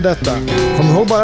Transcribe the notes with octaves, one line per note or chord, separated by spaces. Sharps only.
C3
E3 C4 F#4